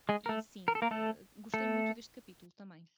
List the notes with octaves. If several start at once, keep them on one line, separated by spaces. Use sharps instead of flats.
G#3 G#4
A#4
A3 A4
A#4
A4
A#3 A#4
A3 A4
A3 A4